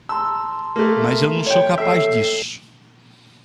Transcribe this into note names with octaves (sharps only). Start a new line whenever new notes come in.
A5 A#5 C6 E6
A3 A#3
C#5 G5
A#3 A4 E5 C7